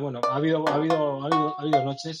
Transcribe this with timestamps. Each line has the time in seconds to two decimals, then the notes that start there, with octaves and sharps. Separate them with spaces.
0.23 D5
0.67 F#3 B3 D4
0.90 F4
1.32 F#4
1.73 F5